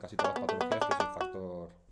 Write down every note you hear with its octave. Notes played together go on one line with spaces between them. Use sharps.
D4
C#4
B3
A3
B3
E4
D4
C#4
D4
F#4